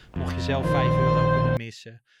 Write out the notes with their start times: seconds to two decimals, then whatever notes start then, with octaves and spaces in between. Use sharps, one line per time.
0.16 F2
0.64 A#1 D#3 C5